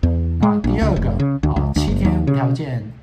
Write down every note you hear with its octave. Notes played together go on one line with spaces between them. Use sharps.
E2
G#3
A#1
C#2
F1
C#3
D2
C#2
D2
F#1
D#2
C#3